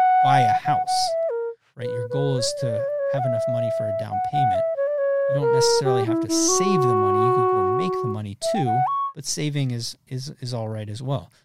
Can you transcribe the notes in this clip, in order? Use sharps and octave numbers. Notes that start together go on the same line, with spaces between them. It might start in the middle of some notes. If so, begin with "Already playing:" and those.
Already playing: F#5
F#5
F#5
E5
A#4
B4
B4
C#5
D5
C#5
D5
C#5
D5
C#5
F#5
E5
F#5
F#5
E5
C#5
D5
C#5
A#4
G4
E4
E4
F#4
E5
G5
F#5
C#6